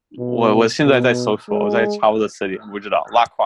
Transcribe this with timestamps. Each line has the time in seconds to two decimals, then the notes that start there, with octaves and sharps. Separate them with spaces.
0.19 B2
0.84 B2
1.49 G#3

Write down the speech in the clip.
我我现在在搜索，我在查我的词典，不知道拉胯。